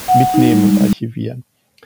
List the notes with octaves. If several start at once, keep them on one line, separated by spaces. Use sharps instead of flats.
F#5
D#4
G3
G#3